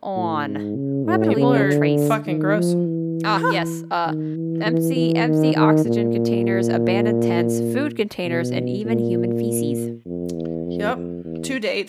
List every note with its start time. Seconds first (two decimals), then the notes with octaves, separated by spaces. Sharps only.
0.16 A2
0.46 G#2
0.76 C#3
1.06 A2
1.36 C#3
1.66 D3
2.26 D#3
2.56 F3
2.86 E3
4.06 D#3
4.35 E3
4.66 E3
4.96 E3
5.26 D#3
5.55 D#3
5.85 A#2
8.25 B2
8.85 A#2
10.05 F2
10.35 E2
10.65 F2
10.94 F2
11.25 E2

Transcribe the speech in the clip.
on. What happened People to leave are no trace? fucking gross. Ah, yes. Uh, empty, empty oxygen containers, abandoned tents, food containers, and even human feces. Yep. To date,